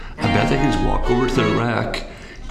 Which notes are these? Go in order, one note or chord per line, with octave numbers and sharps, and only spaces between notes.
D#3 A#3 F5 G5
D#4 G#5
F#4 A4 F#5
E3 E4 C#5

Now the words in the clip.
I bet they can just walk over to their rack,